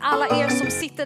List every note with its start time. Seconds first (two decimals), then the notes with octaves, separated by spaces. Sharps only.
0.12 A4 C6 E6
0.29 A#2 B4 D5 G5 D#6 E6
0.47 B3 C#4 A6 D7
0.63 F#1 D7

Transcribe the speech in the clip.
alla er som sitter